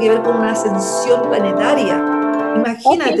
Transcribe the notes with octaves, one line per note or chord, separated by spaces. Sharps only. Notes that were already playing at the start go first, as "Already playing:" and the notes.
Already playing: C3 F4
A3
E3 G4
C3
C3
A3
E3
C3
D3
C4
A3
C5
D3 A#4
D3 A4
C4
A#4
A3
C5
D3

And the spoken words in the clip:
que ver con una ascensión planetaria. Imagínate.